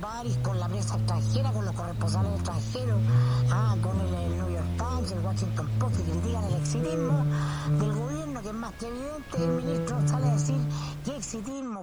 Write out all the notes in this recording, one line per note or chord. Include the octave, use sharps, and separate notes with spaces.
B2
A2
G#2
F2
A2
A2
B2
A2
F2
F2
E2
G#2
A2
A2
F2
D3
E3
D3
D3
E3
E3
D3
D3